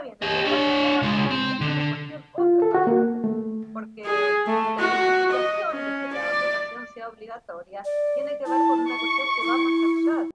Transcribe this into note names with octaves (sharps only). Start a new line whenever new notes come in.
G4 D#5
D4 C#5
C#3 G#3
C4
D3
F4
A4
F#4
A#3
A3
G#4
A3
F#4
D#5
C#4
D5
D5
E4 A5
C#6
E4